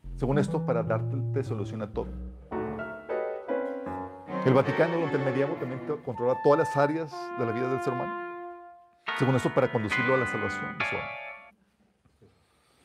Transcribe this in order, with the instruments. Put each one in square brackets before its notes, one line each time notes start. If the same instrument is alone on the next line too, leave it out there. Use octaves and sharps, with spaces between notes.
[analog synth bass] F1
G3
E3
A#2
A2
B1
[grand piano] D1 A#1 D#2 A3 F#4 A#5
E5 F6
F#4 G4 A4 B4 C#5 D#5
C4 C#4 B4 F5
F#2
[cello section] D#3 F#3 C4 C#4 C5
F#4 G4 A4 A#4 C#5
F3 C#4 D4 F#4 A4 C#5
B2 E3 F4
[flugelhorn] A5
F4
[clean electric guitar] A3 B3 A#4
D2 G2 B3 C4 B4 C6
C#5 D5 E5 F5 G#5 A5